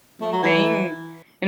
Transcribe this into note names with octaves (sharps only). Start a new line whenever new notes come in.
A3
F#3
E3